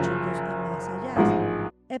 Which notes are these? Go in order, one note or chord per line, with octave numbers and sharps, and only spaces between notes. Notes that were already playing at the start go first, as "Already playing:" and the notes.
Already playing: F#1 F#2 C#3 F3
A1 G#2 F3 G#3